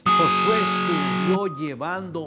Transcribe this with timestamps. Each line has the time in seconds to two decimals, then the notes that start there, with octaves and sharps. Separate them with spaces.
0.06 F#3 G#4 D#6